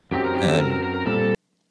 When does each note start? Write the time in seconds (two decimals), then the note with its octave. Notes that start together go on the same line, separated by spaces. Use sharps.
0.11 F#2 F#3 A3 C4 D#4 G4
0.24 A#4
0.35 G4
0.48 A4
0.59 A#4
0.70 A#4
0.83 A#4
0.93 A#4
1.06 A#2 G3 C4 A4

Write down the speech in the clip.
and